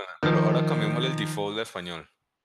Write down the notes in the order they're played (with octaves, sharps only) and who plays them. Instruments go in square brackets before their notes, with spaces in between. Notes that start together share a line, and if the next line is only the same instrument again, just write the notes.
[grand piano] D#3 F3